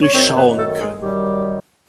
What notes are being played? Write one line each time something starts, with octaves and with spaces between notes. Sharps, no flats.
C#5
F#2 D#3 C4 C5
B3 B4
A3 A4
G#3 G#4
F#2 D#3 G3 G4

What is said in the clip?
durchschauen können.